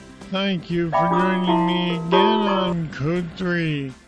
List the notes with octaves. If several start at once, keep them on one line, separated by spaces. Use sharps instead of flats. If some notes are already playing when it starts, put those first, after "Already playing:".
D5 E5 F5 G5 B5 D6
D4 F4 D6 D#6
E4 E5 F5 A5 A#5 C6
A#4
F4 G4 C#5 D#5 A5 D#6
D5 A#5 C6 C#6 D#6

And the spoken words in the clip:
Thank you for joining me again on Code 3.